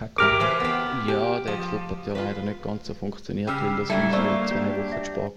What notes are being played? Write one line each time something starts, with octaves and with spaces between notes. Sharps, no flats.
E3 G4 A#4 D6 F6
E3 B4 C5
B3 G4
G4
F3
F4 B4
C#3 G3 G5 E6 F6
F#2 G3 A3 D4 E4 A4
A3 A#3 C5 D5 F5 C#6 E6
D4 G4
E5